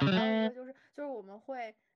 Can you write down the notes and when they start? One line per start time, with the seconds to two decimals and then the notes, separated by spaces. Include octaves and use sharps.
0.02 C#3
0.07 G3
0.12 F#3
0.17 A3